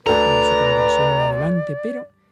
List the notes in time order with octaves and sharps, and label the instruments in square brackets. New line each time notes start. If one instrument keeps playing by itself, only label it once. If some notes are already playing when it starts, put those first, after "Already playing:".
[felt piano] D2 A4 [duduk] B4 [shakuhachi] D5 [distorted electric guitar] A#5